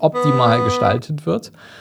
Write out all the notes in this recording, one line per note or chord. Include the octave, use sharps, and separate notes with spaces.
B3